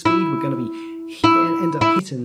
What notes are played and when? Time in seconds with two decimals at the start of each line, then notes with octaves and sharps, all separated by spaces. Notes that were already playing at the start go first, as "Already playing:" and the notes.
0.05 E4
1.24 E4
1.81 E4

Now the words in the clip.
speed, we're going to be, end up hitting